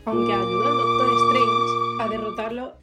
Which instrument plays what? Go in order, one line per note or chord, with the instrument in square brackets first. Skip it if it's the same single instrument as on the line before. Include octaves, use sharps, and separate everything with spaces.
[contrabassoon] A#2 [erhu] D6